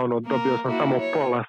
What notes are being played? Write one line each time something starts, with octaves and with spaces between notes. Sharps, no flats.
A#3 A#4
A#3 E4 F#4
C#5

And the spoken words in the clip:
ono, dobio sam samo pola